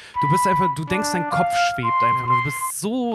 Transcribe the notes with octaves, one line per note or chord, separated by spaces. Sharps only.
B5
D4
F5
C6
C6